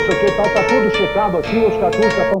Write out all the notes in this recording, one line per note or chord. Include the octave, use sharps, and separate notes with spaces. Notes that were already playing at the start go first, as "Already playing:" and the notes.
Already playing: E2 D3 A3 A#4
C#5
C#5
A#4
A4
A#4
D5
A#2 F3 A3
C#5
A#4
C#5